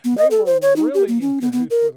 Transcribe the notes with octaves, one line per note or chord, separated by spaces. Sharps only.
B3
D#5
A4
C5
C#5
D#4
G4
A#3
C#4
B3
B3
A#4